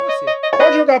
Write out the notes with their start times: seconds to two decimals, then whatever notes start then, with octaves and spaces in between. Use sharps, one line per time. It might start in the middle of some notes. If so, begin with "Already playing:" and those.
Already playing: C#5
0.09 D#5
0.27 D#5
0.43 D#5
0.53 C#5
0.60 B4 D#5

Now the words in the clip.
você. Pode jogar